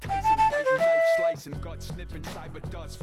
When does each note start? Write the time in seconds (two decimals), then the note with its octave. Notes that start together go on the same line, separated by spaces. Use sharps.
0.09 G5
0.23 A5
0.37 A5
0.51 D5
0.65 C5
0.79 E5